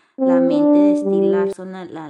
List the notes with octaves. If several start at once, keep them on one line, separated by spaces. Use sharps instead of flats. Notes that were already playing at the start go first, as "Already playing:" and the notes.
C4
D4
G3